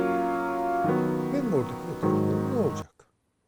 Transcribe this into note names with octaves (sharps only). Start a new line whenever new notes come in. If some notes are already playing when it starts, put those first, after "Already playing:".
Already playing: F#3 A#3 C#4 F4
D#3 F#3 B3
G#2 D#3 F#3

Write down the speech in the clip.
tabii ki. Benim oradaki yatırımlarım ne olacak?